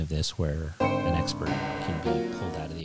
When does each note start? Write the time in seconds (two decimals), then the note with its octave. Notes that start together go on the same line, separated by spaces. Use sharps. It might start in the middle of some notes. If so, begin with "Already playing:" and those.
0.80 G#1 D3 C5 G5 C6 C#7
1.46 G1 C#2
2.05 F#3 A#3 F4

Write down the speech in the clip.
of this where an expert can be pulled out of the